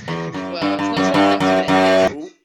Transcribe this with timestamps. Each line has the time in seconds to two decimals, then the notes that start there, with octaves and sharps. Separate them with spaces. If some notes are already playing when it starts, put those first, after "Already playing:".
0.08 E2
0.34 F#2
0.62 G2
0.79 G2
0.97 F#2
1.14 G2
1.40 F#2
1.68 F#2